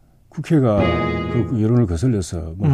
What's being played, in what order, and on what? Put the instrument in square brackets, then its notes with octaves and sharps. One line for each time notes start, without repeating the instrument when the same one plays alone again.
[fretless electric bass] E2 A#2 [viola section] G#3 G#4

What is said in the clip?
국회가 그 여론을 거슬려서 뭐 음.